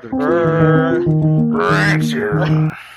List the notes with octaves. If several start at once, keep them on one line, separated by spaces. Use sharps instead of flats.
C4
F4
D#3
D#3
C4
F4
D#3
D#3
A#3
G#4
D#3
D#3
A#3
G#4
D#3
D#3